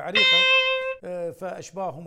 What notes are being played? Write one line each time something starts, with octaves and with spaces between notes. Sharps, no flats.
C5